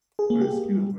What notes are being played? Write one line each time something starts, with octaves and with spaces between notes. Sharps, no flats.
G#4
A#3
G4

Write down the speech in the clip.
Parece que não.